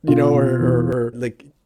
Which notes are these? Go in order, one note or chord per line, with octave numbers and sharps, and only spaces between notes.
B2 F4
B2
E2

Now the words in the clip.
You know, or or, or like